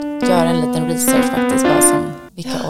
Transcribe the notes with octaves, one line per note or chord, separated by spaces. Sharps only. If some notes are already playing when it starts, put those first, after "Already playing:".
Already playing: D4
B3
B3
C4
B3
C4
B3
C4
D4 F4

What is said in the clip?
göra en liten research faktiskt, vad som, vilka ja.